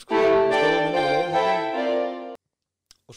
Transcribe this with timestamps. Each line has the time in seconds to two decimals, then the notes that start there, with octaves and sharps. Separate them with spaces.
0.11 A3 E4 G4
0.51 D4 A4 D5 G5
0.92 F4 C5 G5
1.32 E4 A4 E5 G5
1.73 C4 F4 A#4 D5